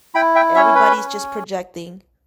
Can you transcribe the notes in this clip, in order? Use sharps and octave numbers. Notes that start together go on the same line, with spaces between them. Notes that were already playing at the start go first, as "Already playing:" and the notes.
E4 G5 B5
E5 G5
C#4 C#5 E5
B4
C#4